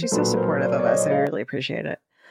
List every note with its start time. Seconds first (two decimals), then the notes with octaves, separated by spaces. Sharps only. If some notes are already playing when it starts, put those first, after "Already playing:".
0.02 C5
0.11 B1 A#2 F#3 A4 B4
0.37 A#4 C5
0.61 C5 D5
0.72 C#5
0.79 D5
0.86 C#5 D#5
1.10 G#3 D#5 F5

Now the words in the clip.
She's so supportive of us. and we really appreciate it.